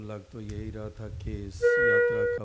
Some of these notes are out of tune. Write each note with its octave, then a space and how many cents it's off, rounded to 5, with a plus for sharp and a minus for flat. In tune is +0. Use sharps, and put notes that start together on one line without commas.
B4 -45